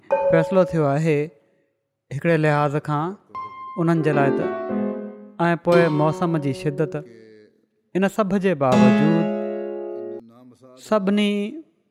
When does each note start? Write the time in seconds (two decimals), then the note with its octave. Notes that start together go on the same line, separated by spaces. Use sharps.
0.11 C#5 A5
3.35 C6
3.97 F4 G4
4.13 A3 C4 D4 F4 G4
4.42 F#4 E5
4.69 G#3 B3 C5
5.72 F#3 C6
8.72 G#3 F4 C#5 E5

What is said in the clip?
फ़ैसिलो थियो आहे हिकिड़े लिहाज़ खां उन्हनि जे लाइ त ऐं मौसम जी शिदत इन सभ जे बावजूद सभिनी